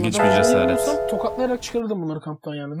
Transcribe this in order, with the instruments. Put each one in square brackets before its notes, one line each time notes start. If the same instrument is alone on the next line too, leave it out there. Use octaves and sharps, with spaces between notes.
[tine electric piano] G#4 B4 E5 F5 A5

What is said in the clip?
ilginç bir cesaret. olsam tokatlayarak çıkarırdım bunları kamptan yani.